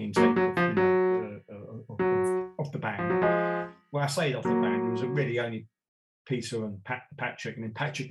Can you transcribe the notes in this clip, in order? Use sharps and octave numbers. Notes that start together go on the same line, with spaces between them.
F#3 A#3
F#3
F3
F#3
F#3
F3
F#3
F3 G#3
F#3 A#3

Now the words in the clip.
intake of you know uh, of, of, of the band. Mm-hmm. When I say off the band, it was really only Peter and Pat, Patrick, and then Patrick